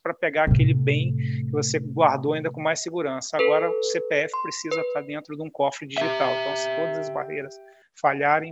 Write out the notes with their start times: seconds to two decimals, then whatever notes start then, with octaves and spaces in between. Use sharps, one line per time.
0.47 A2 C3
3.39 A4 B4
4.34 C6
4.71 B4
5.98 G4 E5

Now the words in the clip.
para pegar aquele bem que você guardou ainda com mais segurança. Agora, o CPF precisa estar dentro de um cofre digital. Então, se todas as barreiras falharem,